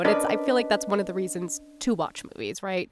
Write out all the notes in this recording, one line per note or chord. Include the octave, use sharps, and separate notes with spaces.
C#4 D4 A#4 B4 D5 D#5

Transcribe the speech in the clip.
And it's I feel like that's one of the reasons to watch movies, right?